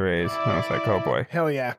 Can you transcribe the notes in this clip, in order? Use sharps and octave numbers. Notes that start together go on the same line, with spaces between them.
E4 D5